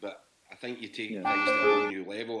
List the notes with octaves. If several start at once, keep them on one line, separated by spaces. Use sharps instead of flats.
D4 G5
C5
G#4